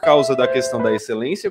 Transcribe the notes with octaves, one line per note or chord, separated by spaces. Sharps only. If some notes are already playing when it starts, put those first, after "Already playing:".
E5
C5
B4